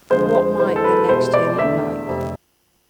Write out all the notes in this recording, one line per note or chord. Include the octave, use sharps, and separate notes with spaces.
F2 D3 F3 G#3 C5
C5
F2 E3 G#3 C5
A4
B4
C2 B2 G#3 C5
D5
E2 D3 A3 E5
F1 F2 C3